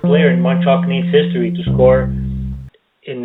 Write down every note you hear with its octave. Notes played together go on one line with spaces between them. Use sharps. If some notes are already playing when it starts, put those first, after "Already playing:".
F3
C2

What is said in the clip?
player in Montreal Canadiens history to score in